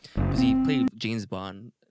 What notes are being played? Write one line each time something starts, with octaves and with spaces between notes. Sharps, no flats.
F#1
C4